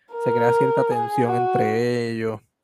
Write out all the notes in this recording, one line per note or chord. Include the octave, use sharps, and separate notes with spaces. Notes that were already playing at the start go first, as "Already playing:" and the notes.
A#4
G#4
F#4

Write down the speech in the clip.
se crea cierta tensión entre ellos